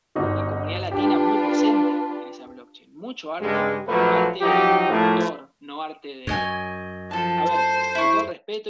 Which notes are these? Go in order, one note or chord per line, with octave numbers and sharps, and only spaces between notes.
G1 D#4 F#4
D4 F4 G4 B4
G2 C#3 G3 G#3
A#1 F3 F#3 A3 A#3 B4
F3 F#3 D#4 G4
A2 F3 A3 A#3
F#2 C#5 D#5 G#5
F3 A4 A5
C5
E4 C#6